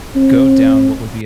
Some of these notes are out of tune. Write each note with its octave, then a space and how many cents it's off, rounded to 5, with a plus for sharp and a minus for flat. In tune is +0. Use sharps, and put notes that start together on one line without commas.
C4 +45